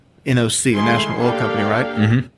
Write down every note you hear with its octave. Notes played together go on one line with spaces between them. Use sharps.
D#3 G#3 A3 E4 G#5 C6
A#3 D4 G4 A4 F5 G5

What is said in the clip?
NOC, a national oil company, right? Mm-hmm.